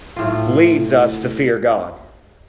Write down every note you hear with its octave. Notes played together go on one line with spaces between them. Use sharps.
A2 F4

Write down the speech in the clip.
leads us to fear God.